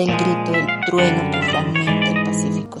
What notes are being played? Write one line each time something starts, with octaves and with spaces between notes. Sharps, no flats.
A#2 F3 G#3
E5
F5
F#5
F#2 D3 G3 F#5
F5
E5
D5
D#5
C#5
G#2 E3 G#3 D5
D5
D#5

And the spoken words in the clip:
el grito del trueno que fragmenta el pacífico